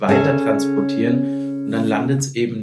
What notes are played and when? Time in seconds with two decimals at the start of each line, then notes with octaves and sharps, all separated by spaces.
0.08 C#3 C#4 G#4 A4 G#5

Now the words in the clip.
weiter transportieren. Und dann landet es eben